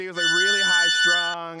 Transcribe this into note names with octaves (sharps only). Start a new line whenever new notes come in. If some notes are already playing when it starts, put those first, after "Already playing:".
F#6 A6